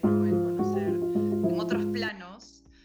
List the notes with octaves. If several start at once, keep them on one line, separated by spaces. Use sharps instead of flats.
G#2 F4
F3
G#2 F#4
G4
F3 F4
F4
G#2 F4
F4
F3 E4
G#2 F4